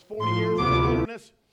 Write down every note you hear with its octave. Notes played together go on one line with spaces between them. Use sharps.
A2 F3 A3 C6
D2 C3 F3 B3 E4 D6